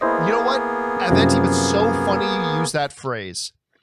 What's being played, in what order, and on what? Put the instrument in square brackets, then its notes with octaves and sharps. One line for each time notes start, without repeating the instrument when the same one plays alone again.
[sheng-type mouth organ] A#3 B3 G#4 [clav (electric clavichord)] E4 C5 D#5
[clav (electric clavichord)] F#2 C3 F3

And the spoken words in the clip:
You know what? Aventium, it's so funny you use that phrase.